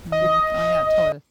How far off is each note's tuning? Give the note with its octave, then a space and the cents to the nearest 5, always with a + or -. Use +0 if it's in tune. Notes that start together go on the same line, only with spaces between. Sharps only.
D#5 +10